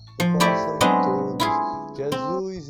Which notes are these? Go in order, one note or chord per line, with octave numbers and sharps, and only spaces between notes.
F3
A3 E4 G4 D5
F#3 G#3 B3 C4 D4 D#5
E4 F4 G#4
C4